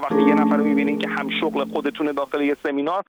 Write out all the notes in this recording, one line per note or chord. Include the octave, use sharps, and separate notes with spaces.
F3 A3 C#4 D4 G#4 A#4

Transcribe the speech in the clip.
وقتی یه نفر رو می‌بینین که هم شغل خودتونه داخل یه سمینار